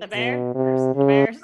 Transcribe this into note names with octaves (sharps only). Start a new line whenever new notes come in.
B2
C3
C#3